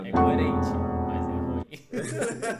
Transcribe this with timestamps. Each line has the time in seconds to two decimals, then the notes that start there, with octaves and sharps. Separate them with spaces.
0.13 E1 F2 A3 F#5 C#6